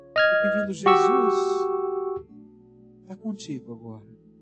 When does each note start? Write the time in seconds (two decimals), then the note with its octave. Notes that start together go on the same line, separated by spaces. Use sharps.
0.16 D#5 F6 G#6
0.86 F#4 G4 C#6 E6